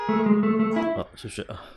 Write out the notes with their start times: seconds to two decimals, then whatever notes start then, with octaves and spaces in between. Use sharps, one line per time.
0.09 A3
0.26 G#3
0.43 A3
0.59 A3
0.76 E4